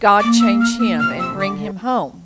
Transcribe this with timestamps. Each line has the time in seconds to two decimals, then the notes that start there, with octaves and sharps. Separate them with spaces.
0.20 A#3 D6
0.40 E6
0.60 F6
0.80 E6
1.00 C3 F6
1.20 E6
1.39 D3 D6